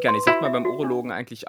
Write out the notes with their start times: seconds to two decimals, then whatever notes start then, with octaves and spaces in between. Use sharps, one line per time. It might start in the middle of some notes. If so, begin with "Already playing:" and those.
Already playing: B4
0.08 C6
0.27 E4 F#4
0.45 E5
0.65 F#4
0.83 D4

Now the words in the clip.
gar nicht. Sagt man beim Urologen eigentlich